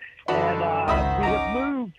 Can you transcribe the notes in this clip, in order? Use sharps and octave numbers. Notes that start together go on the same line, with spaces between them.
F#2 D3 G3 D4 F#4 D#5 B5
G#1 C#2 D#3 C5 D#5 E5 F#5 B5
C#4 D#4 A#5 D6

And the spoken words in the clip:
And uh, we have moved.